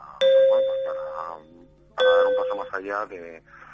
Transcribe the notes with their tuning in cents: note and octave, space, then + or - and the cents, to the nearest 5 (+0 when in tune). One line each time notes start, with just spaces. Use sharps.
C5 +35
C5 -40